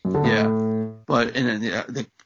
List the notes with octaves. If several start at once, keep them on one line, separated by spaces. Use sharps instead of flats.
F#2
D3
A2